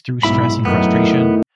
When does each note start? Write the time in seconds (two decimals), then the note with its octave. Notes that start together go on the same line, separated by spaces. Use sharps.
0.23 B1 G#2 B2 E4 B5
0.65 F#2 A2 D#3 B3